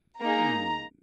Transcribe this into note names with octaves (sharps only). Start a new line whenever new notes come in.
A#3 D#4 G#4 A#5